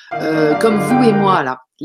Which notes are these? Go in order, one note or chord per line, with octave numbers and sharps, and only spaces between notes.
D#3 F5
A#3 D4
G2 F5
D3 G#3
D3 G5
G3 A#3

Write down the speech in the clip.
comme vous et moi là